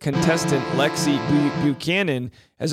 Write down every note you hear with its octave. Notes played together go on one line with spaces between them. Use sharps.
D3 F3 E4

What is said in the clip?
contestant Lexi Bu- Buchanan has